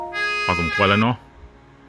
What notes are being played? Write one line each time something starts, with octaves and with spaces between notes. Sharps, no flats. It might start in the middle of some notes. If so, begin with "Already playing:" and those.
G#4
G#4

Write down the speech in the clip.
พอสมควรแล้วเนาะ